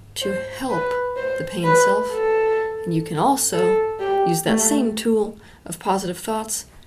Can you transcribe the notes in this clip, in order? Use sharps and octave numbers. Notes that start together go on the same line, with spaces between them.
C5
B4
C5
B4
A4
A4
G4
A3